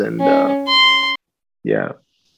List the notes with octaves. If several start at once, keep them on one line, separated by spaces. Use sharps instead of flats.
C#4
C6